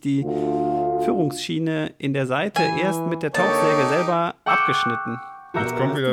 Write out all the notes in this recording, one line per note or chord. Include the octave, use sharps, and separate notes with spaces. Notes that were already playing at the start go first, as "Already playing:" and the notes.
D2 F4
E3 G#5
D3 A#3 D#4 G4 A4 C#5 A5
F#5 G5 C#6 D6 E6 G6
F#4 G4 A#4 E5 A#5